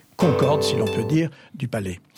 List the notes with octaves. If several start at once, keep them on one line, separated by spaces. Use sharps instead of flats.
G2 F#3 A3 C4
A5
A5
A5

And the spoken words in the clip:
concorde, si l'on peut dire, du palais.